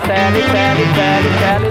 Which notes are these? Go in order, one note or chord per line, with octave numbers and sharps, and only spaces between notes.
G#3
C4
C4
E3
D3
F#3
A3